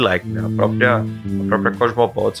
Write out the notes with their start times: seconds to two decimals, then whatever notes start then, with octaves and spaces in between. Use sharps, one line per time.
0.24 A2
1.24 G2